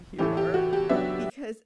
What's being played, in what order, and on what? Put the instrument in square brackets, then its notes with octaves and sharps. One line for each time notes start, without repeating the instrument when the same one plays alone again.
[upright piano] A2 E3 A3 [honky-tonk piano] G4
[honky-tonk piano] G4
F#4
G4
[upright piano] F#3 B3 D4 [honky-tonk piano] E5